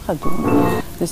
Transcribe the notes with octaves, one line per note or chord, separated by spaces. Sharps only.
C#6
G1 A#2 F3 F#4 A4 E7
C6 A#6